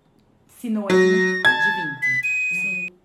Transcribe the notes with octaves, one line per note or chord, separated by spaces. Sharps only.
F#3 A#6
A5 G#6
B6
D#7